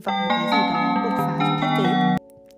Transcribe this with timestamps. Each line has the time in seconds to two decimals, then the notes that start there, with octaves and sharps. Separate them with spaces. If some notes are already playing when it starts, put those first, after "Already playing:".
0.08 G3 G5
0.30 A#3 G#5
0.44 G#5
0.52 C#4 A5
0.75 C#4
0.96 G3
1.19 D#3
1.40 D4 G#5
1.62 B3 G5
1.84 F#3 F#5